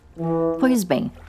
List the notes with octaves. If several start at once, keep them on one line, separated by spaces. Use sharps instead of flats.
E3